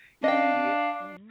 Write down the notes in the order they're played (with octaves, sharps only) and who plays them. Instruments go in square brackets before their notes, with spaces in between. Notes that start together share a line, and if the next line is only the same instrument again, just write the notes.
[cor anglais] D4 [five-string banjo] D#5 G5 [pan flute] F5